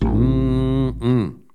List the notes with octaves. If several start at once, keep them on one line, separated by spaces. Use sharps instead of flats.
A1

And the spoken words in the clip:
Mm-mm.